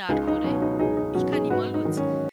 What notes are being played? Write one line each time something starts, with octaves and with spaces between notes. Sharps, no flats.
C#2 D#4 G#4
D#4
B2 F#3 C#4
D#4
C#2 D#4 G#4
D#4
B2 F#3 C#4 F#4
D#4 G#4
G#2 F#4 B4
D#4
D#3 F#3
C#4